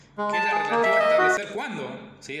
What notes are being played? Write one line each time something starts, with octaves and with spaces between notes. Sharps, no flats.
G#3
A5
G#4
A#3
E5
D#5
F#4